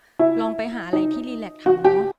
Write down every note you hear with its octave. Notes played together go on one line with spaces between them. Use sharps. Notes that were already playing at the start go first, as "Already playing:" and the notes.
E4
D#4
F#4
G4